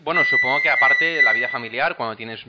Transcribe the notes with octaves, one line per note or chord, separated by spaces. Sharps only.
B6
C7
B6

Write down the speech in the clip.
bueno, supongo que aparte la vida familiar, cuando tienes